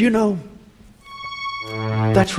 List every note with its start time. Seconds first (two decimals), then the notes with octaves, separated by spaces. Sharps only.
1.01 C#6
1.60 A2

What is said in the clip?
You know, that's